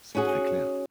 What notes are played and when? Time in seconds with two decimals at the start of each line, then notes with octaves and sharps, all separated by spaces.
0.15 C#4 D#4 F#4 G#4